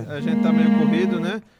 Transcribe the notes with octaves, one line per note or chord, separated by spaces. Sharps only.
G#3 A#3